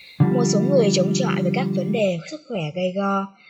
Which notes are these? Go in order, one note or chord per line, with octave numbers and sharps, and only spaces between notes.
D3 F3 G3